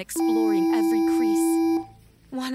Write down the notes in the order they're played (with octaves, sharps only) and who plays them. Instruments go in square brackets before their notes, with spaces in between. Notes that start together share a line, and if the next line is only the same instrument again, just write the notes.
[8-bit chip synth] E4 G5